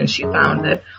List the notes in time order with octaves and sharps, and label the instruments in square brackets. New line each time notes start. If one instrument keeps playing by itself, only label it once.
[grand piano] F#2 [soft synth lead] G#4
[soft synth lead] A#4
G#4
[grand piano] D#3 [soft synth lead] G#4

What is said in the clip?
And she found that